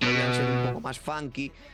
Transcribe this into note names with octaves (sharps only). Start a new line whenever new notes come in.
B2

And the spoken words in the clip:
podían ser un poco más funky,